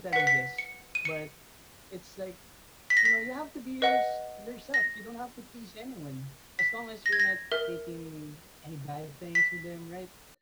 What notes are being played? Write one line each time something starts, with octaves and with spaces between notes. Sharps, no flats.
B4 F#5 B6 C#7
B6
C#7
D#7
C#7
B6
A#6
B6
B4 D#5 F#5
A#6
B6
A#6
G#6
A#6
A#4 E5
B6